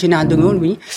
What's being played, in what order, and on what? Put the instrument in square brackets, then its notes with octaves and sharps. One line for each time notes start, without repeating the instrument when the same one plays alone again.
[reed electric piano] D2 C3 F3 A3 D4 F4